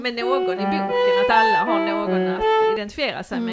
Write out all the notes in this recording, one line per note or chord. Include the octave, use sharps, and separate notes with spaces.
F#4
G3
B4
A5
E4
F#3
A4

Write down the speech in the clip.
med någon i boken, att alla har någon att identifiera sig Mm.